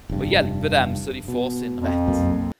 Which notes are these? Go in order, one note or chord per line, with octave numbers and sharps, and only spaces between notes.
F1 G2
B2
F2
B1 F#2 A#3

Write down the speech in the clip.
og hjelpe dem så de får sin rett.